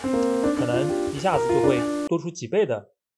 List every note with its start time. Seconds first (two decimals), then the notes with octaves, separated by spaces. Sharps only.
0.04 C4
0.13 A#3
0.43 D4
0.59 D4
0.73 F4
0.89 G4
1.34 A#4
1.49 F4
1.64 D4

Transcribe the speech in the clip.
可能一下子就会多出几倍的